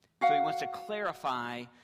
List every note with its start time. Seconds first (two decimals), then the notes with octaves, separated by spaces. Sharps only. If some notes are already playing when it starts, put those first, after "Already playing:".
0.21 F#4 F5 F#5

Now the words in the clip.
So he wants to clarify